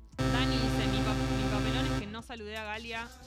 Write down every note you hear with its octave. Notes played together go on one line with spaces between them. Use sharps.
A1 C3 C4